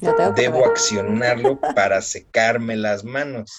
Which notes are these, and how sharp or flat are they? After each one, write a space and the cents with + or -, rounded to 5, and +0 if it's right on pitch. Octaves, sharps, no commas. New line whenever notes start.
A#4 -25
A#4 -15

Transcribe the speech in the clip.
debo accionarlo para secarme las manos.